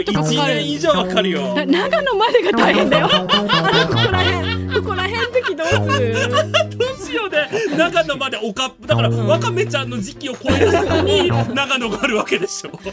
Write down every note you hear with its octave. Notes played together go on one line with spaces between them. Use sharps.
D#3
F#3
A#3
F#3
G#3
E3
F#3
G#3
E3
E3
A#2
F#2
G#2
A#2
F#2
F#2
A#2